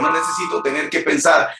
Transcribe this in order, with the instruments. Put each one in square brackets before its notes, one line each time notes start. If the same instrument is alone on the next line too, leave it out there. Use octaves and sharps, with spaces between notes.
[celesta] A5 C6 C#6 D#6 E6 F#6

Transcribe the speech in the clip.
no necesito tener que pensar